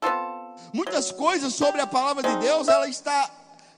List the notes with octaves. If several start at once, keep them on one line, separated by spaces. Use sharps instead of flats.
B3 C4 F4 A4
F#3
G4
D3 G#3 C4 D#4
E5